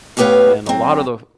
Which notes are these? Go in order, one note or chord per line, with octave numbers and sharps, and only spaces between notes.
A2 B3 G4 B4 C#5 F5
F#3 C4